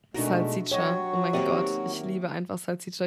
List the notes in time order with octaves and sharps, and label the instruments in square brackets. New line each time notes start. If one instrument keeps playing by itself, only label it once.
[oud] B2 D#4 A#4 [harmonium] G#3 A3 [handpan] D4 F#4
[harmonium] F#3 F#4 [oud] G4 D#5 [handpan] C#5
[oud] D#3 A#3 D5 [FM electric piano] C4 G4 E5